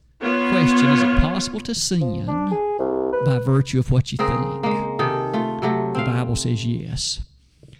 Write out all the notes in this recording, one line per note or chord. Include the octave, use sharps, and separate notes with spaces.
B3 F4 C#5
F3
D4
G#4
C2
B4
C#3 C4 G#4 A#4
G#3 A#3
C3 D#3 G#4 A4
A3 F4
C3 F#3 A3
C4 F5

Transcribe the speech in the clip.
Question Is it possible to sin by virtue of what you think? The Bible says yes.